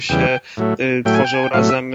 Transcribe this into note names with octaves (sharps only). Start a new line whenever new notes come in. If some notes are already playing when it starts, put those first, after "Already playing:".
E2 C#3 E3 G3 G5
A2 F#3 A3
A2 F#3 A3 G5
G#5
G5
G#5
G5
A2 F#3 A3 F5
E5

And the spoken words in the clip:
się, y, tworzą razem